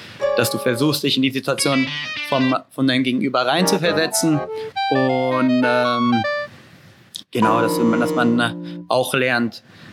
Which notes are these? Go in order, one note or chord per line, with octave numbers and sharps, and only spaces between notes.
G#3 C#5 D5
C#5
E4
D3
D#5
D4
G4
C#4 D#4 G4 A#4 C#5 D5
G2 G3 G#3 G#4 A#4 D#5
A#2 G3 B3 F4
E5 F#5 A5
E2 F3 F#4 G#4 D#5 G5
A4
G5
D5
F5
D#4
D#5
A4
C#6
G5
D5
D#3 F3 D4 B5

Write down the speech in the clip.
dass du versuchst, dich in die Situation vom, von deinem Gegenüber reinzuversetzen und ähm, genau, dass, dass man auch lernt,